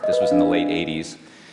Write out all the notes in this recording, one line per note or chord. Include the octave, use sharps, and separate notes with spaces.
D#5
B4
F5
D4